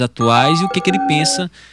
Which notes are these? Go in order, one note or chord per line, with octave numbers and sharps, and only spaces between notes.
D6
G5
B4
C#4
C#5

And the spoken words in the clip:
atuais e o que, que ele pensa